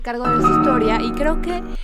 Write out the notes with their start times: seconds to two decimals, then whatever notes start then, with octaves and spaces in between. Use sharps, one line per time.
0.25 D#2 E6
0.39 F#3 D#6
0.52 D#3
0.63 E6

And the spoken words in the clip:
cargo de esa historia y creo que